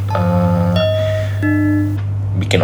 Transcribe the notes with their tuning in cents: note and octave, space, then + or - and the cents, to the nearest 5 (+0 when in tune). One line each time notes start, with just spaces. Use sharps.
A5 -15
D#5 +25
D4 +45